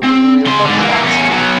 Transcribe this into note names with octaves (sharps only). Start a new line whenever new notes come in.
C4
C#3 C6
G#2 D3
E3 A#3
E2 C#4
B2 F#3